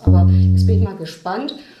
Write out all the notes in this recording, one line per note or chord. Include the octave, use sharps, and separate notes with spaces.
F#2